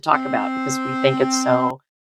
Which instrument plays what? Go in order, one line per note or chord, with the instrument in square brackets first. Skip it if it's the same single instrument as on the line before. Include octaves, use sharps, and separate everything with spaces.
[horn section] C4